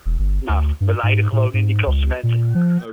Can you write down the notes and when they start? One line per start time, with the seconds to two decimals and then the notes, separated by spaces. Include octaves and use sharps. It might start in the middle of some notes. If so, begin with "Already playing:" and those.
0.06 E1
0.19 G1
0.49 D2
0.81 G2
1.03 G#2
1.32 A2
1.54 G#2
1.87 C#2
2.23 A#2
2.55 F3